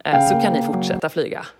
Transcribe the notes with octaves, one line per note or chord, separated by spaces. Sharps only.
C#3 F5 G5
A#3
A#3
F#3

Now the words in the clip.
Eh, så kan ni fortsätta flyga.